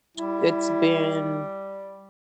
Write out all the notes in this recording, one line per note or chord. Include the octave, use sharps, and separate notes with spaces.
G3 E4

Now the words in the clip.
it's been